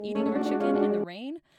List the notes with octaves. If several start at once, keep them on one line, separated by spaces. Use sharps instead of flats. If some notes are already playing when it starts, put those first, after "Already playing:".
Already playing: G#3
A3 C#4
A3 C#4
D4 F#4
G#3 D4 F#4
C#4 F4
D4 F#4